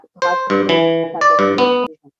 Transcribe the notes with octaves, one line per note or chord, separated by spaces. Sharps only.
C5
G2
E3
D5
G2
B3